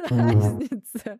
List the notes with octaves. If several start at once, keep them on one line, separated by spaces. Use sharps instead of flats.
B2
A#2
G#2